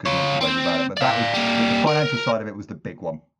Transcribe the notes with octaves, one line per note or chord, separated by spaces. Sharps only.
F4 C#5
C4
D5 F5
G3 A#3
A#4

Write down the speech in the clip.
There's no two ways about it. But that was the, the financial side of it was the big one.